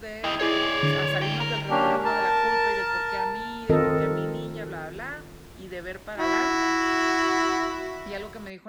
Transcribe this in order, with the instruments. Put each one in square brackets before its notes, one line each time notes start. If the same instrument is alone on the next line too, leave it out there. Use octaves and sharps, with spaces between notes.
[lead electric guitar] E4 G#4 [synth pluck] D#5 G5
[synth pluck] E4 G#4 C7 [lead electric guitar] C#5 D5
[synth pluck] D3
[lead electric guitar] F#2 G5
A#4
[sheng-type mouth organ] A#3 C#4 D4 G4
A#4 A5
[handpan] D#3 C4 F4 A4 A#4 D#5
[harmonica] E4 F#4